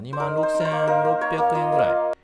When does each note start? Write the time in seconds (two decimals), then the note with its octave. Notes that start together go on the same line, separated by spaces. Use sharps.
0.13 C5
0.20 D#4 A#4
0.37 D#4
0.43 C5
0.54 D#4
0.60 A#4
0.65 C5
0.72 A#3
0.87 A#3 A#4
1.05 A#3
1.21 A#3 C#5
1.38 A#3
1.55 F4 D#5
1.72 A#3
1.78 F5
1.90 F4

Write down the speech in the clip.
2万6600円ぐらい。